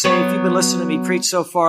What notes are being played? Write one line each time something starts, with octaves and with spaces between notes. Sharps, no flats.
F#3 B3 C#5